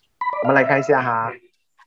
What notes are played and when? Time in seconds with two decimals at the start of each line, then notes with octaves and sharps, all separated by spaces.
0.21 B5
0.33 D5
0.45 F5
0.56 E5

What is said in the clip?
我们来看一下哈，